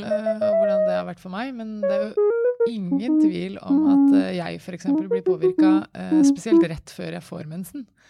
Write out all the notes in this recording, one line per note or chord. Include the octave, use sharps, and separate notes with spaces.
D#5
E5
D#5
E5
D#5
C#5
G#4
A#4
B4
A#4
C#4
D#4
C#4
D#4
C#4
C#4
D#4
A#4
F#4
F#4
D#4
D#4
C#4
E4